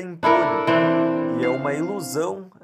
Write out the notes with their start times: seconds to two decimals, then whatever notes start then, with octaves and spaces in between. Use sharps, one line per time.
0.23 D4 E4 A4 A#4
0.67 E3 C4 D4
1.43 F5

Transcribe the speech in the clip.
impune. E é uma ilusão